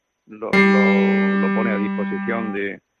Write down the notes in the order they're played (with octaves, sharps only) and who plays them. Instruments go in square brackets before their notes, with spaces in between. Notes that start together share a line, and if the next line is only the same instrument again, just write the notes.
[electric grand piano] G3 C7